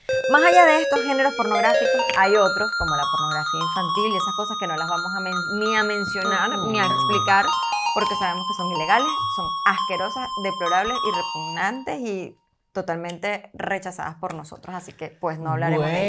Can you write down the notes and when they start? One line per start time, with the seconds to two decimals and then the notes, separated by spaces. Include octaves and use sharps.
0.09 C5
0.23 C5
0.38 C5
0.52 C#5
0.67 C#5
0.96 A#4
1.55 F5
1.65 D#5
1.74 C#5
1.85 C5
1.99 A#5
2.24 F6
2.35 D#6
2.45 F6
2.73 F6
2.88 D#6
3.03 C#6
3.17 D#6
3.31 F6
3.46 D#6
3.61 C6
3.76 C#6
3.90 C#6
3.95 C6
4.00 C#6
4.10 C#6
4.20 D#6
4.78 F6
4.89 D#6
4.97 F6
5.32 D#6
5.36 F6
5.61 F6
5.66 D#6
5.82 F6
6.25 D#6
6.74 D#6
6.83 C#6
6.99 C#6
7.13 D#6
7.28 F6
7.42 D#6
7.48 A#5
7.53 C6
7.62 A#5
7.72 G#5
7.86 A#5
8.01 C6
8.60 C6
8.75 A#5
8.89 C6
8.99 D#6
9.08 C#6
9.78 C6
9.93 C6
10.66 D#6
10.85 D#6
10.95 C#6
11.05 C6
11.14 A#5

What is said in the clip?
Más allá de estos géneros pornográficos, hay otros como la pornografía infantil y esas cosas que no las vamos a ni a mencionar ni a explicar porque sabemos que son ilegales, son asquerosas, deplorables y repugnantes y totalmente rechazadas por nosotros, así que pues no hablaremos de.